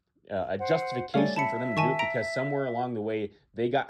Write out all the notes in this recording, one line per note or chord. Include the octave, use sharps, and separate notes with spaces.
C5 F#5
G3 A3 C#5 D5 F5 G#5
E5 A5 B5 C#7
D#3 G#5 A5 C#6 B6
A#5 D7 F7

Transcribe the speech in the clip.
uh, a justification for them to do it because somewhere along the way they got